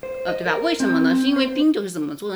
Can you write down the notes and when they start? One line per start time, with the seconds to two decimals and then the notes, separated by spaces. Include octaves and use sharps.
0.03 C5
0.28 D#5
0.46 A#4
0.80 C4
1.36 C5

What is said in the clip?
呃，对吧？为什么呢？是因为冰酒是怎么做的？